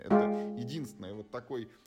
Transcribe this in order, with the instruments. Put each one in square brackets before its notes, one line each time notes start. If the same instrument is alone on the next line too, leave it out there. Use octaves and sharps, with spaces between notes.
[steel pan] G#3 F4 G4